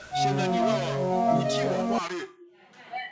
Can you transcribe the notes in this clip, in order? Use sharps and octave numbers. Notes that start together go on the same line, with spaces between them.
C#3 F#5
F#3
A#3
C#3 E5
C#3
F#3
A#3 F#5
C#3 E5
C#3 D#5
F#3
A#3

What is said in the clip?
现在你为我，你替我挂绿，